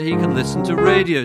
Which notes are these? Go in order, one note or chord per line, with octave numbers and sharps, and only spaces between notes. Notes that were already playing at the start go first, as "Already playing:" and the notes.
Already playing: A#4
G#2 F3
C#2
C3 F#3
C#2 G#4
F#4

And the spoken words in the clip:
he can listen to radio